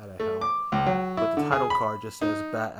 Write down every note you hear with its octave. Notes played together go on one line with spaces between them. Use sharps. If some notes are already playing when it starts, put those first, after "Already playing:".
A3
D6
C#2
F#3
E4
D3
G#4
B5
D#4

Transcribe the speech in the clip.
Out of Hell," but the title card just says "Bat